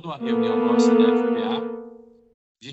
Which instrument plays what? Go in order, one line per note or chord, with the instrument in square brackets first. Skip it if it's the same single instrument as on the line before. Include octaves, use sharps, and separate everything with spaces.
[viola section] A#3 B3 A4